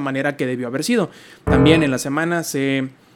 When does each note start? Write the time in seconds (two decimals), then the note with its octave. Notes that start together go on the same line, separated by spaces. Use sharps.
1.47 F1
1.74 D#7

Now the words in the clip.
manera que debió haber sido. También en la semana se